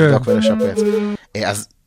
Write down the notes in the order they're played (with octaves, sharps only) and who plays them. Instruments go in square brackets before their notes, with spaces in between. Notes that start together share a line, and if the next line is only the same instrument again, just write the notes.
[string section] A3 [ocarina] B4
[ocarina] C#5
B4
[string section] G#3 [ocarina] A4
[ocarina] G#4
A4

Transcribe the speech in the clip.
לבדוק ולשפץ. אה, אז